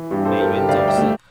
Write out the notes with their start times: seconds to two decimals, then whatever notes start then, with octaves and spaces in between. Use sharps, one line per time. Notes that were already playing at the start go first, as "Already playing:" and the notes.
Already playing: E3
0.11 G2 G4
0.25 A4 C5
0.39 G3 G4 A#4
0.54 G4
0.68 D2 D5 F5
0.88 E5 G5
0.97 A3